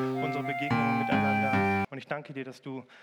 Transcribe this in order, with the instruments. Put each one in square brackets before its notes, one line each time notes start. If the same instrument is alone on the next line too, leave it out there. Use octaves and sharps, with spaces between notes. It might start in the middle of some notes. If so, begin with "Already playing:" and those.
Already playing: [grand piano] C3
[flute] F5
F5
[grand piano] A#2 [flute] G5
[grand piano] G#2
G2